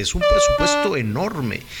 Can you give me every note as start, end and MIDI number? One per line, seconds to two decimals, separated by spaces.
0.21 0.57 74
0.58 0.85 62